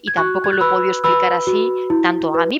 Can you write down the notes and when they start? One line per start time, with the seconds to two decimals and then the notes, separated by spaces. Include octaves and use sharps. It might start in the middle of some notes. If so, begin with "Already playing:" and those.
0.08 G#6
0.17 F#4 C#6 F#6
0.44 G#6
0.53 F#6
0.61 B4 B5 E6
1.04 B4 B5 E6
1.47 F#4
1.90 E4
2.34 B4